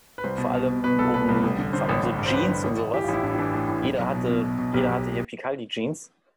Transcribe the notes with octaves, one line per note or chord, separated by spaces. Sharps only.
B4
C2 C5
B2
B2
B2
B2 B4
C2 A4
B2 B4
C2
A1
D3
D3 C5
A1
A1
G2
C5
A1 B4
D3
A1
A1
E3 G4
F4
A1
E4
A2 D4
E4
E3 D4
A2
A2
B1
B1
B2
B2
B2
B2
B1 G4
B1